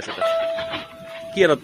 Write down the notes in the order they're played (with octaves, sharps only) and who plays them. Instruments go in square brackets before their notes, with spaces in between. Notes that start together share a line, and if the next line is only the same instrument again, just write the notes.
[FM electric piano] E5